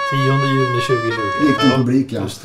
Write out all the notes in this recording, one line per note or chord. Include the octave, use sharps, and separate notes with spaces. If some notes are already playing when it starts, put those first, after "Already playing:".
Already playing: C#5
D5
A#4
C#5
C#5
A4